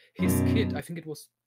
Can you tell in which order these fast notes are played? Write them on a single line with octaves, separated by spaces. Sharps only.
F#2 D#3 B2